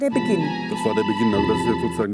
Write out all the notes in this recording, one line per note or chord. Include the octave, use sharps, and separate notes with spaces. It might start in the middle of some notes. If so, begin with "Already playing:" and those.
C3 F3 G#3 B3 A5 B5
G#5 A#5
A5 B5
E2 C3 F3